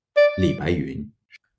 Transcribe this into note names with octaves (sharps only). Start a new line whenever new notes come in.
D5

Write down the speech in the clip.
李白云